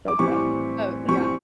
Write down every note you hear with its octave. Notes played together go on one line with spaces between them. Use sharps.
D6
A2 E3 G3 C4 C#6
E3 G3 C4 C#6